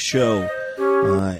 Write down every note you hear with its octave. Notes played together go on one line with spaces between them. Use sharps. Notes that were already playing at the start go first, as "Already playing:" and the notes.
D#5
C5
C#4 G4